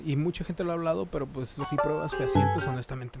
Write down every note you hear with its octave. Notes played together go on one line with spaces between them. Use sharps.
F#5 A#5 C#6
D5 A5 F6
G4 G#4 C5
G2 A4 B4 G#5
C#4 G4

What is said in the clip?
y mucha gente lo ha hablado, pero pues así pruebas fehacientes honestamente